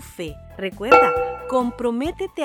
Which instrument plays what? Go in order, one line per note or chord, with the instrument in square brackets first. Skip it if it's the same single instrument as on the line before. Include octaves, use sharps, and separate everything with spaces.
[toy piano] B4 G5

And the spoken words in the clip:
fe. Recuerda, comprométete